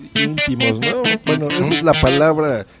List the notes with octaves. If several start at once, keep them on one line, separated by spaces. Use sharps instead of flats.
A3
D4
C4
A#3
A3
C3
D3
D3
D#3
F3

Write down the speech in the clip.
íntimos, ¿no? Bueno, esa es la palabra